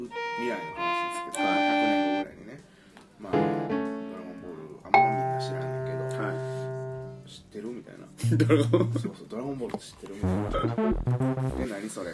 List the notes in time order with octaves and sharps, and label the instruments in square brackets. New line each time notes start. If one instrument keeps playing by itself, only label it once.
[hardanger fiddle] A#4
F4
D4 G5
[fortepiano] D3 E3 G#3 F4 G#4
A3 C#4
[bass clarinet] C3 [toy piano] G5
[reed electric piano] A#2
[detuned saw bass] F#2
G#2
E1
A#2
A3
E1
B2
C3
C3
C2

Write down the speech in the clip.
未来の話ですけど、はい。まあ100年後ぐらいにね まああの「ドラゴンボール」あんまみんな知らんねんけど、はい。知ってるみたいな。ドラゴン。そうそう「ドラゴンボール」知ってるみたいなえ何それ？